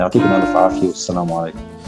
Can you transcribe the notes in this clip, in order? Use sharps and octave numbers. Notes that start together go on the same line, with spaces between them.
D4 D#4 F4